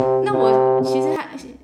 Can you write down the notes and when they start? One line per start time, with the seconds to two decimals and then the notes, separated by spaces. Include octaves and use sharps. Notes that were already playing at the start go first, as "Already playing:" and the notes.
Already playing: C3
0.31 C3
0.81 C3